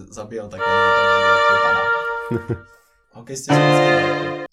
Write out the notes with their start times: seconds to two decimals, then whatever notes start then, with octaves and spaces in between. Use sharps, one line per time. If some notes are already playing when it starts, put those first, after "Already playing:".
0.61 A#4 D5
3.50 D3 F4 C5 D#5